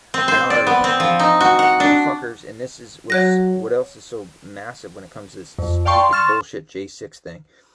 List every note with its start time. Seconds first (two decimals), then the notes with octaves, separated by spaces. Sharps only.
0.14 C4
0.28 C5
0.50 D5
0.67 B3
0.84 C4
1.00 F3
1.19 D#4
1.40 F#4
1.59 F#5
1.80 D4
3.10 F#3 C#5 F#6 A#6
5.59 F2
5.85 D5 F5 G5 A5 C6 C#6
6.11 C6 C#6 F6 A6 E7